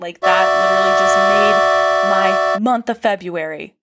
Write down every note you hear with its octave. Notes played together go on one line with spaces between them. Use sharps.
F#4 D5 E5